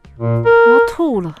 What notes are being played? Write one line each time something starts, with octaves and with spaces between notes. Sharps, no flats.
A#2
A#4